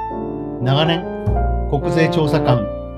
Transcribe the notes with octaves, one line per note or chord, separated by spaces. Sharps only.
D3
F#3
G#3
F3
D3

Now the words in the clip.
長年国税調査官